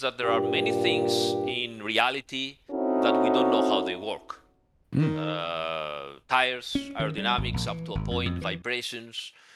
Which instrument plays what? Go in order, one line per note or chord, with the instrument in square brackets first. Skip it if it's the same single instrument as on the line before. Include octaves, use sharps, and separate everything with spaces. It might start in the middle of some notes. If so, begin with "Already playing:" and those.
[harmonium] G2 G4 [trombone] A#2
[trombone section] C4 C#4 D#4 E4 F#4 A4
[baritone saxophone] D#3
[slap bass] C#4
D#3
G3
G#1
A#1
E3
G#1
F2
F2
E3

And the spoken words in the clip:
that there are many things in reality that we don't know how they work. Hmm. Uh, tires, aerodynamics up to a point, vibrations.